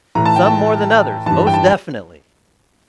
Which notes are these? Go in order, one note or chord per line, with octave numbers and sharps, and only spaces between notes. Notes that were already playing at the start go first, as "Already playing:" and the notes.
A2 E3 A#5
A5
G5
A5
G2 E3 A5
G5
A5